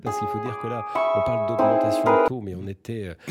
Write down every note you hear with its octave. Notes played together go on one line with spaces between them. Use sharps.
G#4
D6
E5 B5 C#6
C4 D#4 E4 G#4
C4 G#4 A#4 B4